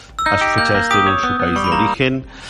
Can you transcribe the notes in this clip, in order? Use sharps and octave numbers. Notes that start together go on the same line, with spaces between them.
E6
D#4 G6
G4
A#3 G6
A#3
G4 D#6
C#5
B3
B3
G3 C#6
B5
A#3 A#5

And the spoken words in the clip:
a su fecha de estreno en su país de origen